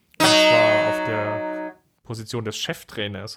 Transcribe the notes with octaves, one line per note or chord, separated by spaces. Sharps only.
F#3 D#4